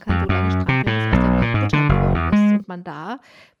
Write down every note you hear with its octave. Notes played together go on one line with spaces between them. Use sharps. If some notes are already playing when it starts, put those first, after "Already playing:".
F2
F#2
C3
A2
B1
A#2
G#2
D3
F#1
E2
G#3